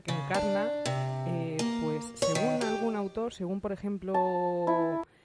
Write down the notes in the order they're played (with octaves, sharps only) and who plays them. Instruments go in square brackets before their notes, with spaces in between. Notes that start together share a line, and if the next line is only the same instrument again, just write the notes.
[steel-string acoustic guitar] C#3
D4
C3
A#3
C#5
D#3
G4
[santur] A5
E4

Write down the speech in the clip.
que encarna, eh, pues según algún autor, según por ejemplo